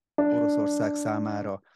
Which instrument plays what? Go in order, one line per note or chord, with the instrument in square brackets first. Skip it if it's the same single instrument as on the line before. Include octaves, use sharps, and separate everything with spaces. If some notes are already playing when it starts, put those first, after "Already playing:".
[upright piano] D4